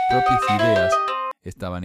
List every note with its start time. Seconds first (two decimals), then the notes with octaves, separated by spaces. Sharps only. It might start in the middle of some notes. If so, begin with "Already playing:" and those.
Already playing: F#5
0.10 G4
0.26 D#5
0.42 C4
0.47 F#5
0.59 E4 E5
0.76 G4
0.92 D#5
1.08 C4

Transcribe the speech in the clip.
propias ideas estaban